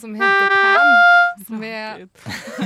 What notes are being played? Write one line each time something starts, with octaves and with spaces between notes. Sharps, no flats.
G4
G4
F5